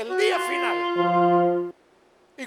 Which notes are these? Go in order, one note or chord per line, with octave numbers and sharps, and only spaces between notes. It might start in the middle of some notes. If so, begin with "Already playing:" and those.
F#4
F4
F3